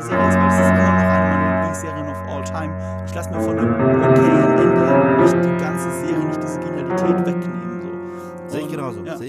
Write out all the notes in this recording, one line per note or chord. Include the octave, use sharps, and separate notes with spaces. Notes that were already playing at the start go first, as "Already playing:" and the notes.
Already playing: A#2
F#2
F#2
A2
A#2
C3
C3
D#3
F3
C#3
F3
D#3
F#3
F3